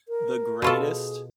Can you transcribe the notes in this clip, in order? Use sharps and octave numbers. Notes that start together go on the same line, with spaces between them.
A#4
B2 F4 F#4 A4
G#4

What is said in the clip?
the greatest